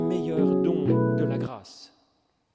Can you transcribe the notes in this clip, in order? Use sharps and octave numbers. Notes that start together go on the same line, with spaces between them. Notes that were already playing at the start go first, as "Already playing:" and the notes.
Already playing: B3 E4 G#4
F#3 C#4 G#4
B2 A3 E4 B4